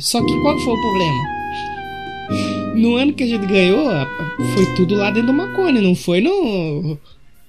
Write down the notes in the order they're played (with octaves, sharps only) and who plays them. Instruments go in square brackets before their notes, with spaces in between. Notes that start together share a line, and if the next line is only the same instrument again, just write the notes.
[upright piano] F1 D#2 D#3 B3 F4 [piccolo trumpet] C6
[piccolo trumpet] B5
G#5
G5
[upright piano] G#2 G3 B3 D4 [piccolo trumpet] D#5
[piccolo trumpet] G4
B4
[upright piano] B2 B3 D4 F4 [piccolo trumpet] C5
[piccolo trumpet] B4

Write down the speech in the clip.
Só que qual foi o problema? No ano que a gente ganhou, foi tudo lá dentro do Macone, não foi no.